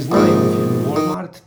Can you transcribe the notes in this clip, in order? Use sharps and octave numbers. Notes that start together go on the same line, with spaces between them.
A#1 G#2 D#3
D#3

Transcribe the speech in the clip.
znają firmy Walmart,